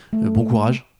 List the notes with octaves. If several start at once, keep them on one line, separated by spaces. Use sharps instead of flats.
A3